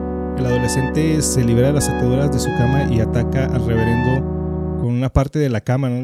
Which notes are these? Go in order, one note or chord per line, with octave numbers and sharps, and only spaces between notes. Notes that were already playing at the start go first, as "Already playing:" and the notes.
Already playing: D2 D3 F#3 B3
A5
G#5
D#2 D#3 F#3 G#5
A5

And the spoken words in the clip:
el adolescente se libera de las ataduras de su cama y ataca al reverendo con una parte de la cama, ¿no?